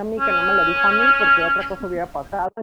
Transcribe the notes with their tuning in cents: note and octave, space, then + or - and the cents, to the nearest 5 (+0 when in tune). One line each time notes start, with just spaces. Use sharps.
C#4 -5